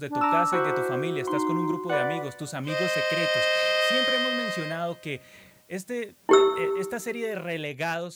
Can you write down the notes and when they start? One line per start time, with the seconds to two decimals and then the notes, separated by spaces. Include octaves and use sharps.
0.09 D4
0.21 A#5 D6 E6
0.53 E4 F#4 C5
1.27 D#4 C6
1.89 B4 D5 F#5
2.67 C5 D#5
6.29 E4 G4 E6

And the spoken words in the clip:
de tu casa y de tu familia, estás con un grupo de amigos, tus amigos secretos. Siempre hemos mencionado que este, e, e, esta serie de relegados